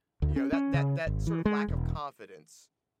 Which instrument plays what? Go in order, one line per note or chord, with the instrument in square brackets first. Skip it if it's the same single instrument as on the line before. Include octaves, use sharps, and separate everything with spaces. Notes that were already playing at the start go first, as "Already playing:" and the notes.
[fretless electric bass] D2
C#4
C#4
C#3
G#1
E3
G#3
E1